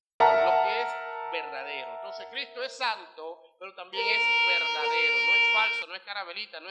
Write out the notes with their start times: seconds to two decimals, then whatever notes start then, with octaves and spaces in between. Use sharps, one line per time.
0.20 A#4 E5 F#5 A5 A#5
3.95 A#4
4.83 A#4